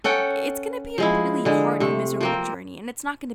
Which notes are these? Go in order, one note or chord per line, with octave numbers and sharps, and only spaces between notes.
C#4 A4 F#5 G5
F3 G#3 E4
D3 G#3
C3 A3
F3 A#3 C4